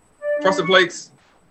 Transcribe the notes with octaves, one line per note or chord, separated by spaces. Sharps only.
D5
D4
C#6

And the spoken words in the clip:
Frosted Flakes,